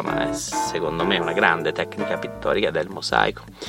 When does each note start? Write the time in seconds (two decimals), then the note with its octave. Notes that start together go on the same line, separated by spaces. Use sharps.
0.07 D3 D#3 E4 F#4 C#5
0.52 F#2 A#2 A#3 D#4 A5
0.99 A3 B3 E4 F4 G4
1.99 G#3 A#3 A#4 D5 E5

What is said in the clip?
ma è secondo me una grande tecnica pittorica ed è il mosaico.